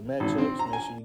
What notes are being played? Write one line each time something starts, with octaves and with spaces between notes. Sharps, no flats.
G#1
C4
A#5
G#5